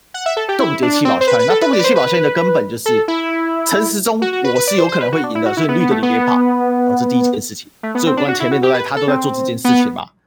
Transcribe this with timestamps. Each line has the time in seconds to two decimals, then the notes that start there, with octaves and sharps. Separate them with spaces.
0.14 F#5
0.26 E5
0.37 A4
0.48 G4
0.60 E4
0.82 D4
1.05 C4
1.21 C5
1.27 B4
1.39 B4
1.50 A4
1.62 B4
1.73 D5
1.79 B4
1.84 C5
1.96 B4
2.86 A4
3.08 E4
4.22 F#4
4.33 F#4
4.44 B4
4.56 B4
4.67 D5
4.78 C5
4.89 C5
5.00 B4
5.12 F#4
5.23 D4
5.35 E4
5.46 F#4
5.57 E4
5.68 B3
5.80 B3
5.91 A3
6.03 B3
7.83 A3
7.95 B3
8.07 C4
8.17 D4
8.28 F#4
8.40 E4
8.51 F#4
8.63 G4
8.74 B4
8.96 A4
9.07 C4
9.65 B3